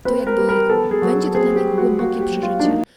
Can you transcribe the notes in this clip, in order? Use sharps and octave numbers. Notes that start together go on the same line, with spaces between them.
C4 B4
A#4
G3
A#4
B3 A4
G#4
F#3
G#4
C4 G#4
G4
G3
F#4
A#3 F#4
G4
F#3
F4
D4
A#3 D#4